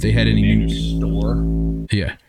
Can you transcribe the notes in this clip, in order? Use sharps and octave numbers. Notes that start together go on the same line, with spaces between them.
A1
A1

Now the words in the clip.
they had any new. Store. Yeah.